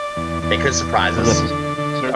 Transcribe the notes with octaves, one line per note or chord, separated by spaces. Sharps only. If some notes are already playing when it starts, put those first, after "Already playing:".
Already playing: D5
E2
E2 D5
E2
E2
D3 D5
D3
D3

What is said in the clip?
They could surprise Unless us. a certain,